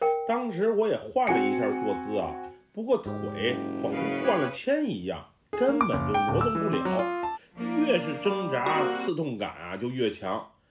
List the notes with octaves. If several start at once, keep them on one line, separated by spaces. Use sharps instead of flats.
A#4 G5
C4 F#4 G#5 C#7
G#2 G4
F#1
C#3 B4 F5
G4 C#5 F#6
G#4
A#3
D6
F#1
G5
D1
E6
E3
C4
F#3
F4
A5
F3 A#3 D4
G3
A#3 C4 F#4